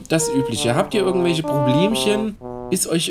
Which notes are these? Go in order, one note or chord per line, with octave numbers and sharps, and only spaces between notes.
A#4
D3
C3
D4
C3
B2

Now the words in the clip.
das Übliche. Habt ihr irgendwelche Problemchen? Ist euch